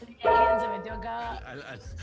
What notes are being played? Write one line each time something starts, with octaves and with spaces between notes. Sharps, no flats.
A4 B4 E5 A#5